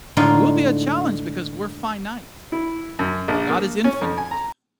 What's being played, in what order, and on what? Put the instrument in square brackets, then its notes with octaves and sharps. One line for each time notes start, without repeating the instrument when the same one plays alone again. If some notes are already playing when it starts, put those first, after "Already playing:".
[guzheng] A2 D3 G#3 D#4 F4
[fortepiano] E4
F#2
A#1
A#3
C#4
F2
G#5
A#5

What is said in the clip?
will be a challenge because we're finite. God is infinite,